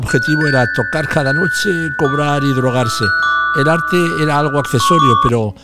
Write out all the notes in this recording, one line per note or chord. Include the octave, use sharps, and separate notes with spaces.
F#6
G6
A6
G6
F#6
D6
E6
F#6
D6
C#6
D6